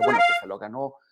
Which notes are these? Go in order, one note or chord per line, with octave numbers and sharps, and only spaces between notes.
F5
G#4
A#4
F5